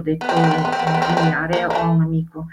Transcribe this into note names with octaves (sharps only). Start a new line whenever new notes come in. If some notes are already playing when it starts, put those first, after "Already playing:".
B3
C4
B3
C4
B3
C4
B3
C4
B3
C4
B3
C4
B3
C4
B3
A#3
A#3
A3